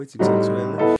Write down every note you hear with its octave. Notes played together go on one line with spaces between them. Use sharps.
A2 G3 C4 D#4 F#4
B3 E4 A4 D#5